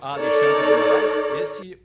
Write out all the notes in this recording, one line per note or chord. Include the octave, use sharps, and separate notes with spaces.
D#4 A4 A#4 C#5 D5